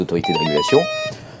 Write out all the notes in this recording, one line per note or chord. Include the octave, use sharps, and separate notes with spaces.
G5
A#5
E5
B5
D#5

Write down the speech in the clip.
autorités de régulation.